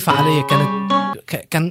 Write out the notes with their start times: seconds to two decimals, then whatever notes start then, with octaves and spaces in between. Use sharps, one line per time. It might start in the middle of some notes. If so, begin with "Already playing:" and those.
0.10 C#3 B5
0.50 G3 C#6
0.90 C#4 C#6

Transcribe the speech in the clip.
فعالية. كانت كان